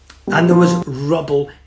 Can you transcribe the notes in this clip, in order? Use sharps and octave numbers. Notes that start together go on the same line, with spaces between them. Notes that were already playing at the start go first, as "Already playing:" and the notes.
A#2 G3
F3